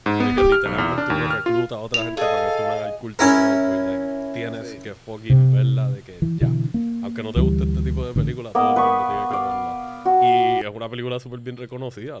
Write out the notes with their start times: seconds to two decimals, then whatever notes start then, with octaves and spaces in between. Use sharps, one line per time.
0.06 G#2
0.20 B3
0.38 G4
0.52 F6
0.65 B1
0.78 E2
0.98 D4
1.10 D#2
1.30 F6
1.46 F4
1.94 E4 F7
2.17 G#4 A4 D#5 F5
3.19 C#4 E4 A#4
5.30 C3
6.22 E3
6.41 B2 D3 E3
6.74 A#3
7.36 D2 E3 F3 G3
8.16 A1 D3
8.55 A#3 B3 D#5
8.76 B4 D5 B5 C#6
9.31 D5 F5
10.05 F#4